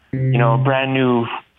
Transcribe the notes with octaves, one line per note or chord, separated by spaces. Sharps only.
C3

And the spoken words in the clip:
you know a brand new